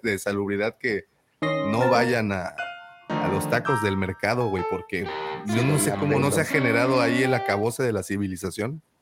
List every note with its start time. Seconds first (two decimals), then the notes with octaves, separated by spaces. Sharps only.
1.42 D#3 C#4 D#5 C6 A#6
1.79 C4 A#4 A5
1.95 A#3
2.58 F5 F#6 D#7
3.10 D3 D#3 F3 A3 D#4
3.65 A#5 D6 E6 G6
4.41 G#5
4.59 A4
5.06 G4 A#4
5.49 E4 F4
5.93 G2
6.51 C#4 D#4
7.24 G4